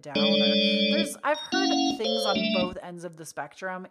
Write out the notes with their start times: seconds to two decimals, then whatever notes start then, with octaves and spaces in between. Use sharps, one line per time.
0.15 G3 G#3 D4 A4 C#5 D5
1.35 A#5
1.52 A#3 C#4 E4 F5 F#5
2.04 A4 C5 C#5 F5
2.35 G3 A3 A#3 D4 E5